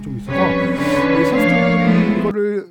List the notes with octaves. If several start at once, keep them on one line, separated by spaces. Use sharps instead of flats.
F2 G3 C#4 B4 C#5
D3 E3 C#4 D4 B4 C#5
F3 A3 D4 C#5 F5
F3 G#3 A3 B3 E4